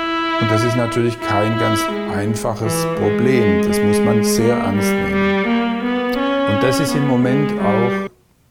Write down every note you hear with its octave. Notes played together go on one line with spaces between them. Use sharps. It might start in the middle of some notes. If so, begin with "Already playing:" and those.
Already playing: E4
E4
E4
G#3
E3
G#3
G#3
G#3
A#3
G3
G3
A#3
B3
C#4
B3
G#3
G3